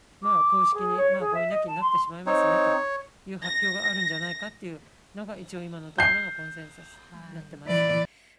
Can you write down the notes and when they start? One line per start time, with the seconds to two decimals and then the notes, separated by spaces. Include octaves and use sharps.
0.23 D6
0.73 G#4
0.97 C#5
1.20 G#4
1.34 E5
1.50 D#5
1.67 A5
1.81 C6
2.26 C4 D#4 C#5
3.43 A#6
5.98 G6 C7
7.67 E3 D5